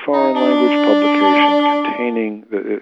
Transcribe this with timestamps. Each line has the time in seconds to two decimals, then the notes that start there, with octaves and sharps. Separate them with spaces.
0.13 D#4
0.35 D4